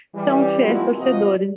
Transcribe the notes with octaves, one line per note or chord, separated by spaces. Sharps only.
E3 G3
F3 G#3 A#3 C4 E4 F#4
C3 F3 F4 F#4 D#5